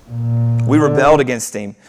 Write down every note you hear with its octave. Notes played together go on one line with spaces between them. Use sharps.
A#2
D3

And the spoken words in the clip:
We rebelled against him.